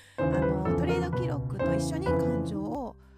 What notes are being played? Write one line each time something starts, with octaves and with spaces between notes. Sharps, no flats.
D#2 C#3 E3 C5
C5
B4
E2 C#3 F3 A4
A#4
C#2 B2 B4
E2 C#3 E3 C5
F2 C#3 E3 B4
D#3